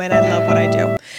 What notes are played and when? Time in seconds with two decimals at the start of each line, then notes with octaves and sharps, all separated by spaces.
0.11 A2 G3 E5
0.48 A2 G3 E5